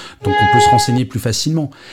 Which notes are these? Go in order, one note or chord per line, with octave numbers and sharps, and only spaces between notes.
G#4